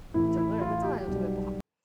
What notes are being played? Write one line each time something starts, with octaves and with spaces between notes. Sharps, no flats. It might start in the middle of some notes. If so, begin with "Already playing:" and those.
A1 A2 E3 E4
E4
F4
G4
B1 B2 G3